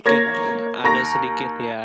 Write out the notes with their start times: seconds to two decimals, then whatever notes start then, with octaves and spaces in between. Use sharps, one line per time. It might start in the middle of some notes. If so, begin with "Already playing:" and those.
0.06 A#3 C#5 G#6 A#6
0.84 D#2 A#3 A#5 C#6 A#6